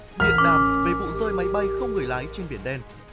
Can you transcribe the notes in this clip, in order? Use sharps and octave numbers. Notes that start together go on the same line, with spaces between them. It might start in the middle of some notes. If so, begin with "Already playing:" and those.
A1 A#4 F6 B6
C#4 D6
G4